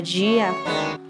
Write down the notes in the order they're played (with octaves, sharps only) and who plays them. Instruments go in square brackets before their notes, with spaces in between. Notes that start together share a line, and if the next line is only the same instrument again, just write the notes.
[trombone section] A3 [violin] C#5
[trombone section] D2 D#3 [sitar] G#3 B3 D4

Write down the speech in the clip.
dia